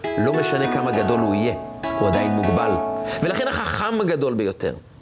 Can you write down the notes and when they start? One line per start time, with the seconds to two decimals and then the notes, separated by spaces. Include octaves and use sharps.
0.04 E4 G#4
0.33 F#4 A4
0.64 B3 D#4
0.93 A3 C#4
1.83 C#4 E4
2.13 B3 D#4
2.43 A3 C#4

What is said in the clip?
לא משנה כמה גדול הוא יהיה, הוא עדיין מוגבל. ולכן החכם הגדול ביותר.